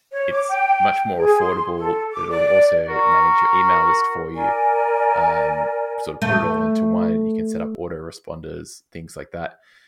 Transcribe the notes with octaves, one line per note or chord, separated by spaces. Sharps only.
C#5
D6
G5
G#4
C6
A4
D6
D5
F#4 A#4
A#4 D5 G#5
A3